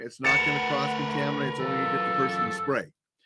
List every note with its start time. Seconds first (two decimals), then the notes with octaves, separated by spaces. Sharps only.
0.25 D2 A#4 B4 F#5 A6 C#7 E7
1.59 F#2 F4 A4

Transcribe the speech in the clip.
It's not going to cross contaminate. It's only going to get the person you spray.